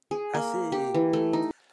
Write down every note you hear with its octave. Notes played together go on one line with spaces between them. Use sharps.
G#4
A#3
G4
E3
A3
D#4